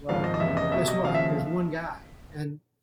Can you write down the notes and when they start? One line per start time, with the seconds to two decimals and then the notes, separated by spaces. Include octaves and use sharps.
0.09 G#1 G#2 F3 F5
0.24 D#5
0.34 D#5
0.40 F1 E2 C#3 E5
0.57 D#5
0.72 C2 B2 E5
0.88 D#5
1.04 D#2 C#3 F3 F5
1.15 E5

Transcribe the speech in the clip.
Well, guess what? There's one guy and